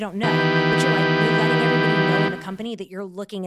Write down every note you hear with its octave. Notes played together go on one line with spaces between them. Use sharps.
D#3 E3 B3 G4